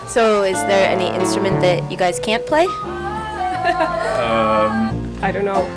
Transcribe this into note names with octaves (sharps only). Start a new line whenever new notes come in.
A2 D4 F5
F#3 E4
D3
B4
D#6
F4
F#5
E5
C#6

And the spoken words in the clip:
So, is there any instrument that you guys can't play? Um, I don't know.